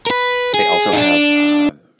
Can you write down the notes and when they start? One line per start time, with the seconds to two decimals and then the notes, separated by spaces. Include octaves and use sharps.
0.06 A#4
0.10 B4
0.54 G#4
0.93 D#4
0.97 D4